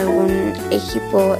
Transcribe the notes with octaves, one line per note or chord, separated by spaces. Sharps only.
D4 F4 A4 E5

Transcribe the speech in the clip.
algún equipo